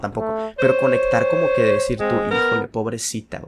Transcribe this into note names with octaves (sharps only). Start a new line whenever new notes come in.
A3
C5 C#5
G#3 C4
B3 A#4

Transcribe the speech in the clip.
tampoco, pero conectar como que decir tu híjole, pobrecita,